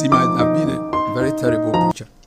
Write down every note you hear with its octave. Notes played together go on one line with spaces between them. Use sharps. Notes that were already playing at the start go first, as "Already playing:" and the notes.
Already playing: D#4
F3 D6
D#4
D#4
D#4 C6
D#4
D#4
F3 A#5